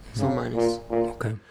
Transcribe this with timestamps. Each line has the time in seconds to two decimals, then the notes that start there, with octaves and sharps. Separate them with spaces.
0.19 C#3
0.55 A#2
0.90 A#2